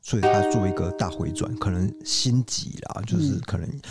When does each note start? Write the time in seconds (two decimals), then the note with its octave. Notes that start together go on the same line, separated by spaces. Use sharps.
0.23 D#4 F#4 G4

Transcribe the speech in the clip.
所以他做一个大回转，可能心急啦，就是可能